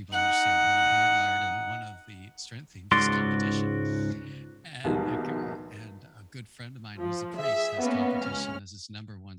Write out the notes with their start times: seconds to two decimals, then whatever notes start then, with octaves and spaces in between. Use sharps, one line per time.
0.12 D#4 F#5
2.92 C#2 G#2 F#4 D5 C6
4.84 A#1 D#2 G#2 B2 G3 G#3
6.99 F3
7.39 G#4 E5
7.80 A#3 B3 C#4
8.22 C#2 C#4 F6